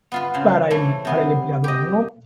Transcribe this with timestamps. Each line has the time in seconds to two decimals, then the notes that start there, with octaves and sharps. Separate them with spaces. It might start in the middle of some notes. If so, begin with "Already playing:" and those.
0.12 B3 F4 B4
0.34 C#3 C5
0.70 E3 A3
1.05 C3 B3 C6
1.64 G4 D#5